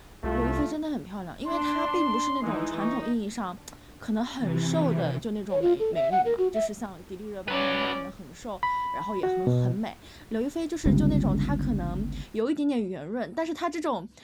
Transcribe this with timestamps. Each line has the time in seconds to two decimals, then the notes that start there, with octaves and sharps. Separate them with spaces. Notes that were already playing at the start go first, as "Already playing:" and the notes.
0.24 C2 A3 F4
1.47 D4 C6
2.42 E3 G#3 D#4
2.79 D#4 C#6
4.39 C3 E3
5.50 C#5
5.62 F4
5.79 A4
5.95 E5
6.12 F#5
6.25 A#4
6.38 F#4
6.54 E5
7.48 F#3 C#4 B4 D5
8.63 B5
9.23 F#4
9.47 B2
10.86 G1 C#2 G2